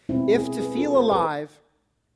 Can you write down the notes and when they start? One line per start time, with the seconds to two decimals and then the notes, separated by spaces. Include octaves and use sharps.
0.09 B2 G#3 C4 E4
0.35 E4 G#4
0.60 G#4 B4
0.77 F4 A4
0.95 A4 C5
1.12 G#4 B4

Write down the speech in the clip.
If to feel alive